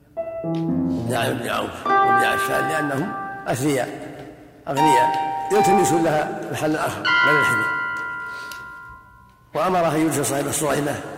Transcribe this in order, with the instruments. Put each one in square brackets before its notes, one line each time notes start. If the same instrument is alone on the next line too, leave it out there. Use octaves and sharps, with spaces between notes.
[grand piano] E5
E3
F2
A#2
[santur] G4 D6
[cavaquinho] G5 A#5
G4
[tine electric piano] B5 C6 F6 F#6